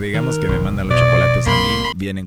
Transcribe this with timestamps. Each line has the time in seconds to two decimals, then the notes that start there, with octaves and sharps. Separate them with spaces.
0.14 D#3 A#4
0.49 F1 B1
0.91 B2 D5
1.46 C2 A#3 B5 C6